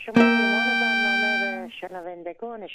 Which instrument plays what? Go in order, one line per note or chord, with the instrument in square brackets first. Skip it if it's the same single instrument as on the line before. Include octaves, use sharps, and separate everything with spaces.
[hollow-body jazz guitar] A#3 E5 [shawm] G5